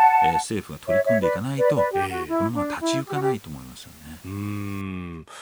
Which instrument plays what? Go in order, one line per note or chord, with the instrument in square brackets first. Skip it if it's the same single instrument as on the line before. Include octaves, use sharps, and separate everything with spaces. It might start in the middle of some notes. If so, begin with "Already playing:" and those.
Already playing: [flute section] F#5 A5
C#5 E5
C#5 E5
B4 D5
B4 D5
B4 D5
G4
F#4
E4
D4
E4
G4
F#4
G4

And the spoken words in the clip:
えー、政府が取り組んでいかないと、えー、このまま立ち行かないと思いますよね。うん。